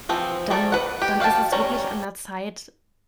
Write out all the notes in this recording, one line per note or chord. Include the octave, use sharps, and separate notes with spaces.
E3 F3 C4
F3 A3 A4 D5 A#5
B4 F#5
G4
F#4 F5 G5 A5
G3 C#4 C#5 A#5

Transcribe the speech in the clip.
Dann, dann ist es wirklich an der Zeit,